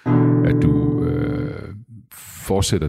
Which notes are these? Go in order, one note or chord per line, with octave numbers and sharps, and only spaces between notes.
B2 D3 E3